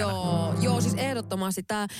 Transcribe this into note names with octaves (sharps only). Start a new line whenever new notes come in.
G#2 E3 F3 G3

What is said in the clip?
Joo, joo, siis ehdottomasti tämä.